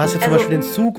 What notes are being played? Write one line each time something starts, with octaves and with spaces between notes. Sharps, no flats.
F3 A4 C5
A3
C4